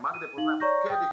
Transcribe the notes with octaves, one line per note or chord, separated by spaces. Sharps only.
D#7
D#4 F5 F#7
C#5 D5 A#5 C#6 G6 A#6
G5 D#6 G6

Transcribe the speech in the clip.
Magdę poznałem kiedyś,